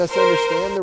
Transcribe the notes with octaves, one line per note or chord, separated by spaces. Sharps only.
A#4 C5